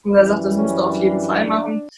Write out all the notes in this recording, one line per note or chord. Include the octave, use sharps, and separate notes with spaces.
F#2 E3 G3
C#4
D4